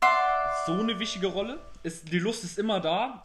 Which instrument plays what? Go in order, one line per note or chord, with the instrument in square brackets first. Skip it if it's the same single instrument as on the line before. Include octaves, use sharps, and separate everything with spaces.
[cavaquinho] D5 E5 F#5 C6